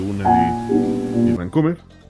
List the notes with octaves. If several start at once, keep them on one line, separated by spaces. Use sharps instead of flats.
A#2 F#5 G#5
G3 B3 D4
A#2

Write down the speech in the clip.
una de, de